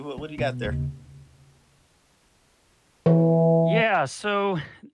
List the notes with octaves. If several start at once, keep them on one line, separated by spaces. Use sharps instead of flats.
D#3
B2
D#2 C#3
E3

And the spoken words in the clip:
What, what do you got there? Yeah, so